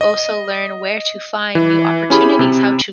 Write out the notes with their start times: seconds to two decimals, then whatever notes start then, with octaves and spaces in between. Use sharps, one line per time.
0.01 D#5
1.55 E3
2.10 C#4 E4 G4 G#4 B5
2.39 C3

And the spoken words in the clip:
also learn where to find new opportunities, how to